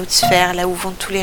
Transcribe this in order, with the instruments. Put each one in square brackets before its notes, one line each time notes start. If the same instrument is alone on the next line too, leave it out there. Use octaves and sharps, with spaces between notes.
[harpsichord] F5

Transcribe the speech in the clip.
haute sphère, là où vont tous les